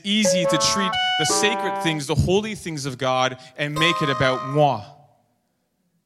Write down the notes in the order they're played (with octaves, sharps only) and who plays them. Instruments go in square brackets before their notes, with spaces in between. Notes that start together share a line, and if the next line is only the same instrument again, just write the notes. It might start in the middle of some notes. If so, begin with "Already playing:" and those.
[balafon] C#5
[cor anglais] A3 [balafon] C#5
[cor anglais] F#5
[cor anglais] G3 [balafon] E4 G#4 D6
[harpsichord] C5 [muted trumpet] D#5